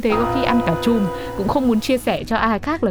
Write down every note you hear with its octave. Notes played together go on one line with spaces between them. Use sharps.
A#1 F2 F4 B4 G5 A#5 D#6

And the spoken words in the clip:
thế có khi ăn cả chùm cũng không muốn chia sẻ cho ai khác là